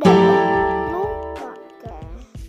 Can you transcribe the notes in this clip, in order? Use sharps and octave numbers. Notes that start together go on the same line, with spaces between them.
E4 G4 A4 D5 A#5